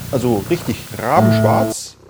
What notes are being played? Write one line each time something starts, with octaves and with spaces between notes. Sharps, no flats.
A2